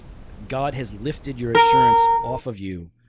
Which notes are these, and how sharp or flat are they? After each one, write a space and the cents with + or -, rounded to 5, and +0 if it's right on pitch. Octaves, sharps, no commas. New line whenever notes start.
A#4 -15